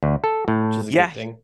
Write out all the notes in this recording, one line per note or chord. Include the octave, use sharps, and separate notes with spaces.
D2
A4
A2